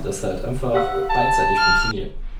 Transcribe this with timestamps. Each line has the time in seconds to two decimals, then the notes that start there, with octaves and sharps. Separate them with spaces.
0.74 G4 F5 F#5 E6
1.10 A5
1.58 F6